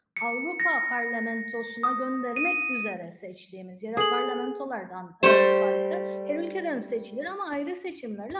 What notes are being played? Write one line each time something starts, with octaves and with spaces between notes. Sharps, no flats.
C#7
A#6
D#6
D#7
G#4 A4 F#7
G3 A3 C5